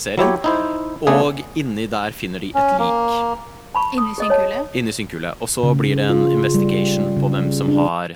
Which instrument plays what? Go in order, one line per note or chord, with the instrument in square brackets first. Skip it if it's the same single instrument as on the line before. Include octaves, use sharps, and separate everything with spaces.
[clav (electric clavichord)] F#3 E4 G4 C#5
D#4 E4 C5
C#3 A3 B3 D4 G#4
[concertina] C#4
A#3
[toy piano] A5 B5 C#6
D#6
G#4 D#5 D#6
C#5 A5
[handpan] C#3
F4
G3
C#3
D4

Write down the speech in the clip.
serien. Og inni der finner de et lik. Inni synkule? Inni synkule. Og så blir det en investigation på hvem som har